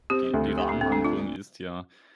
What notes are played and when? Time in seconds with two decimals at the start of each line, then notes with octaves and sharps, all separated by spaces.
0.10 C4 G4
0.34 D2
0.57 D3 G4
0.69 D4
0.81 A3 C4
0.92 D4
1.04 D4 F4